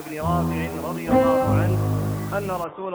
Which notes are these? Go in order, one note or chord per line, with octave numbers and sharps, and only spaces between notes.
E2
C4
G#1